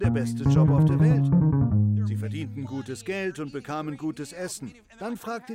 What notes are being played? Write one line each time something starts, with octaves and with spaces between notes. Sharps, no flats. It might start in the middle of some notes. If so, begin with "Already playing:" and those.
A#2
C#3
D#3
C#3
D#3
C#3
D#3
C#3
F3
D#3
C#3
A#2
G#2